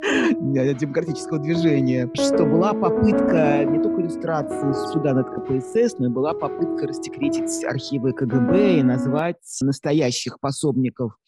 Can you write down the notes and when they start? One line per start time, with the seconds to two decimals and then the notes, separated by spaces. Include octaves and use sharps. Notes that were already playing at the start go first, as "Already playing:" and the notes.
Already playing: D#4
0.12 E4
1.08 F#4
1.55 E4
2.18 C#4
2.33 A3
2.85 A3
2.96 B3
3.12 C#4
3.28 D#4
3.43 E4
3.67 E4
4.39 D#4
4.51 F#4
4.62 G#4
4.69 F#4
4.74 G#4
5.33 F#4
6.27 G#4
6.43 F#4
6.59 E4
7.23 E4
8.32 B3
8.48 C#4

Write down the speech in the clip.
демократического движения, что была попытка не только иллюстрации суда над КПСС, но и была попытка растекретить архивы КГБ и назвать настоящих пособников